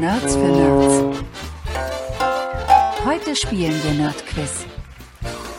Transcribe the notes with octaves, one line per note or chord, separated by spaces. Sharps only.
C#3
C3
C4 F4
A3 G5 G#5
G#4